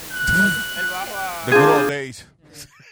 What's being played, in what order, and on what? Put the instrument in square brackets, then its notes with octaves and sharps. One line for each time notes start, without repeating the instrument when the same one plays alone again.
[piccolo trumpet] F#6
[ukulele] D4 F4 G#4 [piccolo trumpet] C5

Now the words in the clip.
El bajo a... The good old days.